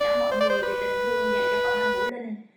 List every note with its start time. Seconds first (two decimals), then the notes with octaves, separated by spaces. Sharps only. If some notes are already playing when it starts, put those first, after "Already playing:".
0.01 D5
0.32 C5
0.41 D5
0.50 C5
0.63 B4